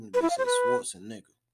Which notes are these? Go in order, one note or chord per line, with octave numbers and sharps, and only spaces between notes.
B4
E4
F5
C5
B4